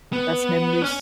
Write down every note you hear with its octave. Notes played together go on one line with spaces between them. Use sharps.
B3
C#4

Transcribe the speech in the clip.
dass nämlich